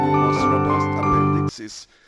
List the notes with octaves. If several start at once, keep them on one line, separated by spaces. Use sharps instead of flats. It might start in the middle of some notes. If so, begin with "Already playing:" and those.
Already playing: G2 D3 G3 C4 F#5 A5
D6
G2 D3 G3 C4 D6
C6
G2 D3 G3 D6